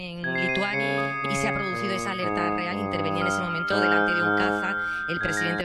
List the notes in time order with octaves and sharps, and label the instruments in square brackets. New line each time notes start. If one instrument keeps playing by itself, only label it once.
[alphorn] C3 [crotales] G#6
[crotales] C7
D#7
[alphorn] C#3 [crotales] C#7
[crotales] D#6
[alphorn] C#3
A#2
[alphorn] G#2 [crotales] D#6
[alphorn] G2
[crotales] F6
[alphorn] G#2 [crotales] G6
[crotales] F6
G6
[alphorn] G#2
[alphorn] G#2 [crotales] G#6
[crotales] A#6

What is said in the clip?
en Lituania y se ha producido esa alerta real. Intervenía en ese momento delante de un caza el presidente